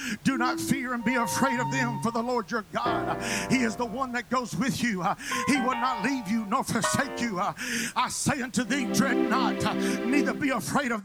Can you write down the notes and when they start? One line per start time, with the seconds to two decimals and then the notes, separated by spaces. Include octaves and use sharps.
0.30 E4
1.03 C5 A#5
1.54 C#3
2.86 B1 G2 E4 F4 G4 F5
5.31 B4 C6
5.55 G3 C#4 G5
5.72 A4 D5 F#5 G#5 A#5
6.84 D#5 B5 C#6 D#6 F#6
7.02 C4 F4 A#4 C5 D5
7.26 A3
8.60 G3 C4 E4 G4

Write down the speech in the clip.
Do not fear and be afraid of them, for the Lord your God, He is the one that goes with you. He will not leave you nor forsake you. I say unto thee, dread not, neither be afraid of